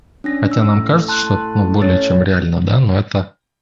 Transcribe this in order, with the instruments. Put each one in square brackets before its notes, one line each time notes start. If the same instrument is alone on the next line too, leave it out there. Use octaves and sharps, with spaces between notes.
[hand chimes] C#4 D4 A#6
E6
[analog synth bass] A2
[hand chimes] A5 C6 F#6
A5
C#4 C#5 A6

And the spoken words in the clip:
Хотя нам кажется, что это ну, более чем реально, да, но это